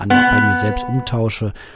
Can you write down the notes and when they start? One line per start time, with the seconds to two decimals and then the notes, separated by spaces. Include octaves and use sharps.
0.10 B3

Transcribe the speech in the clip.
an, bei mir selbst umtausche